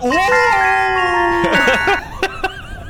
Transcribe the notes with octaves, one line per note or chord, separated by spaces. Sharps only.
C6 A#6 E7
A5 C6 F6 A6 A#6 C7
G#6 A#6 B6 D#7
C#6 A#6 F7
A#5 A6
F#6 G#6 B6 C#7 F7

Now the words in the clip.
Oh!